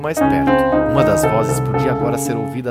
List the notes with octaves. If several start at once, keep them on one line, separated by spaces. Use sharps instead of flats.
D#4
C#2 C#4
C#3 C4
C#2 D#4
D#3 D#4
C3 A4
C2 A4
C#3 A4
C#3
C#3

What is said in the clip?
mais perto. Uma das vozes podia agora ser ouvida